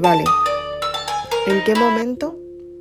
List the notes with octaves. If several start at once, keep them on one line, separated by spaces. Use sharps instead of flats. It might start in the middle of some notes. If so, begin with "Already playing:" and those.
A5
D#6
D5
E6
A5
G#5
A#4
D#4
E4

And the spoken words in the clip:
vale, ¿en qué momento